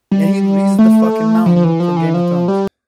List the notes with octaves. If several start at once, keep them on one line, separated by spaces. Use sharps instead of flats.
G3
A3
F3
F3
E3
F3
E3
F3
G3